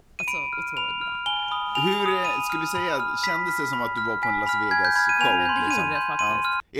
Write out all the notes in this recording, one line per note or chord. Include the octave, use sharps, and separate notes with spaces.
D#7
B5 D7
F6
B5 F7
F6
G#5 G7
B5 D#6
G#5 F7
B5
D#6
B5 D#7
F6
B5
F6
B5 B6
F6
B5
F6
G#5 B6
B5 F6
G#5 G#6
G6
B5 F6 G#6
D#7
G#5 F7
C6 G6
G#5 D#7
C6 G6
C6 D#7
F6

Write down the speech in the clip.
alltså, otroligt bra. Hur eh, skulle du säga, kändes det som att du var på en Las Vegas show? Ja, men det gjorde det faktiskt. Ja.